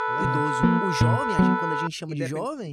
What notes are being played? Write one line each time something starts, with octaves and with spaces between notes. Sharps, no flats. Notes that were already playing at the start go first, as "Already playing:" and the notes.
Already playing: A4 B4
C3
F3 A#3
A#2
F#3 B3